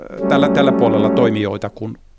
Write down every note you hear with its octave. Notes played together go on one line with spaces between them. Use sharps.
F#3 G3 A3 C#4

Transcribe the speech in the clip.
tällä, tällä puolella toimijoita kuin,